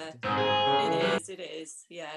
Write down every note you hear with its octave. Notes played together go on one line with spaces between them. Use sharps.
G#2 C4
G#4
C#3
E3
F#3 G3